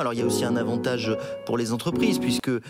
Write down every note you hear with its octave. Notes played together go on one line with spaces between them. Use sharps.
G#2 F#3 B3 A4
G#4
A4
B4
C#5
E2 B2 F#3 A3 C#4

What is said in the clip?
Alors il y a aussi un avantage pour les entreprises puisque